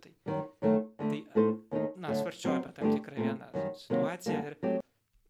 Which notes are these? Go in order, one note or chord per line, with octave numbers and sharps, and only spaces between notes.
F#2 D#3 G3
F#2 D#3 A3
D2 D3 A3
A2 A3 D#4 A4 C5
D#2 D#3 A3 D#4
D2 D3 F#3 A3
F#3 C4 G4 C5 D#5
G2 D3 A3 D4 G4
A#2 A3 C4
F#2 D#3 G3
C3 D#3 F#3 A#3
F#2 D3 G3 A#3
F#3 A3 C4 G4